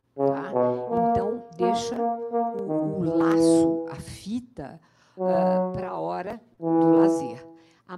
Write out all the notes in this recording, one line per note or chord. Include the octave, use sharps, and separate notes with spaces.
C#3
B2
A#3
A#3
A#3
A#3
D#3
E3
F#3
E3